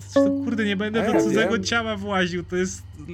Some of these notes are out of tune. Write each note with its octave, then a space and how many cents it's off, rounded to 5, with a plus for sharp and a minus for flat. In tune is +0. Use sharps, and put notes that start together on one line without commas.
C#4 -5 C#5 +0
E4 +0 A4 -20